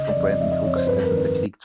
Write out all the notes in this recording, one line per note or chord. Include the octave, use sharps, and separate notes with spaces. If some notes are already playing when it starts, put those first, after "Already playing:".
Already playing: C#3 D#5
D5
F2
D#5
F2 E5
D#5
F2 C#5
C5
G2 B4
A#4
D#3
B4